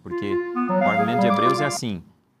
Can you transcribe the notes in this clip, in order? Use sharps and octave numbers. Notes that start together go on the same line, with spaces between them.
F4
F4
B3
F#3
F5
G#4
G3
D6
F4
F5